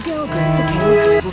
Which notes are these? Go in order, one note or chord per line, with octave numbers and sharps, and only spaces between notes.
D#3 E4
G#4 E5